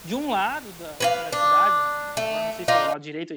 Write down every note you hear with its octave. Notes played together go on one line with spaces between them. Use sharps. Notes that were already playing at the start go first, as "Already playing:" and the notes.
B4 C#5 F5
D4
A3
D4 D#4 F4